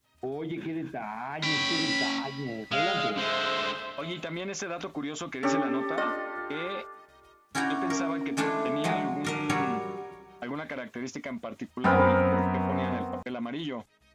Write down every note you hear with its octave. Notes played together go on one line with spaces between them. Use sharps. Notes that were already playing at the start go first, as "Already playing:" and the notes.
C#4 G5 B5
G#3 F5
D3 G#3 C5 E5
C#4 D4 G4 A4
D4 F4 D#5
C#4 E4 F#4 D5 G5 A#5
A#4
G#3 A3 D4 E4 F4
F3 F#3 G#3
D4 A#4 D#5
F#3 G3 A#4 C#5 D5
F#2 B3 C4 A#4 B5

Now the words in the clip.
Oye, qué detalles, qué detalles. Adelante, Miguel. Oye, y también ese dato curioso que dice la nota, que yo pensaba que tenía algún alguna característica en particular el por qué ponían el papel amarillo.